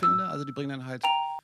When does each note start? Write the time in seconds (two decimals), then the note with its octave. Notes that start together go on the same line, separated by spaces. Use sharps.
0.03 E6
1.04 G5 A#5 F7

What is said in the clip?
finde. Also die bringen dann halt